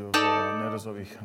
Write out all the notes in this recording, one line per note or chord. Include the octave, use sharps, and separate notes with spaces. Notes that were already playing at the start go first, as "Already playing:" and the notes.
D#4 A4 D5